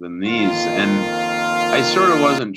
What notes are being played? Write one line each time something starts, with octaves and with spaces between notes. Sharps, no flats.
F2 D#3 A#3 F4
F5
D#5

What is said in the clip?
than these? And I sort of wasn't